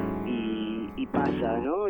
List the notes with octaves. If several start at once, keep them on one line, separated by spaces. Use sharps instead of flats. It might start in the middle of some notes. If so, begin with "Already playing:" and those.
Already playing: G#2 F#3 C#4 E4 A4
E2 D3 F#3